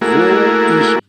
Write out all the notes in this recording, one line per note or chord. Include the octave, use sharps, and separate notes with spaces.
A3 A#3 E4 F#4 G#4 A#4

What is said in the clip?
wo ich